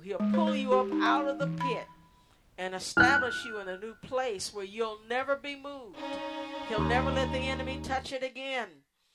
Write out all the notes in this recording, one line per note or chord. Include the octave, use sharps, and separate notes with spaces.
G#3
C5
C5
G4
D#4
F5
E3
B5
F6 F#6
C#4 D#4
D#2